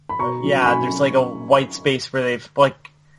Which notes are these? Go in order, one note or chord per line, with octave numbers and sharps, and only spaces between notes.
B5
B2 A#5 C#6
F#3 C#4
C#6
B2 G#5 B5
F#3 C#4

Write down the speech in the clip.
uh, yeah, there's like a white space where they've like